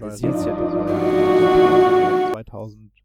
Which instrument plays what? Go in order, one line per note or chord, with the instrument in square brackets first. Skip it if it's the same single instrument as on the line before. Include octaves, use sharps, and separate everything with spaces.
[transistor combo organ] F3 D4 D#4
[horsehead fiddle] F#4